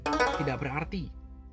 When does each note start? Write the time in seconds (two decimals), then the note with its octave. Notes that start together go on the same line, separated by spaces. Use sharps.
0.06 D3
0.13 D#4
0.20 B3
0.27 C#4
0.33 F#3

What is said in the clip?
tidak berarti.